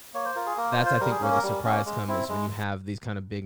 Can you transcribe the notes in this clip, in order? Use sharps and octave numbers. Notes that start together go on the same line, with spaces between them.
A#3 C#5
C5
F4 A#4
G#4
A#3 A#4
C5
F4
C5
G3 A#4
G#4
A#3 C#4
A#4
G3
A#3 C#4
G#3
C4 E4
G#3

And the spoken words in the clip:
that's I think where the surprise comes is when you have these kind of big